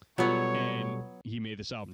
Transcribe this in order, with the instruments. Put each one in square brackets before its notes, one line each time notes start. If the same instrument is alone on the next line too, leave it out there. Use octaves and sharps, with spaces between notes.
[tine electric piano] B2 G3 A4 [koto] F#3 B3 [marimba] F4 [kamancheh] C#5